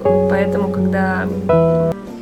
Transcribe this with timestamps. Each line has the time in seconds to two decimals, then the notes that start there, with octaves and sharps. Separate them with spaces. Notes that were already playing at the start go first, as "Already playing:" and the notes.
0.05 F#2 F#3 G#4 C#5
0.77 F#2 F#3
1.49 E2 E3 B4 E5